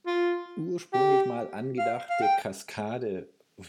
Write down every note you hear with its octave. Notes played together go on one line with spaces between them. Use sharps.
F4
G4
F5
F5
G5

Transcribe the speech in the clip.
ursprünglich mal angedachte Kaskade